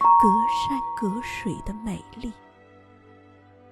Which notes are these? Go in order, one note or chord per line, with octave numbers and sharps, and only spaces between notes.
A#5 C#6